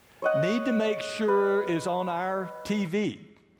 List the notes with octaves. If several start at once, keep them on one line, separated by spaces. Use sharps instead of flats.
C#5 D#5 F#5
B4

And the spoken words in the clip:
need to make sure is on our TV